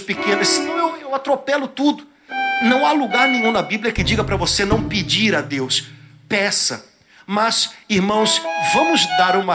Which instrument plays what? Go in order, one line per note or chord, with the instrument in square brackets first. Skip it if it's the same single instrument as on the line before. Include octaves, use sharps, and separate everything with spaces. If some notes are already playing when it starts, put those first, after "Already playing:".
[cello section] D4 E4 F#4
[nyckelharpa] G5
F#5
[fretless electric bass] E1 D#2 C3
A#2 D3 D#3 D4
[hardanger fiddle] E4
G#5
F#5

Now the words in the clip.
pequenas, senão eu, eu atropelo tudo. Não há lugar nenhum na Bíblia que diga para você não pedir a Deus. Peça. Mas, irmãos, vamos dar uma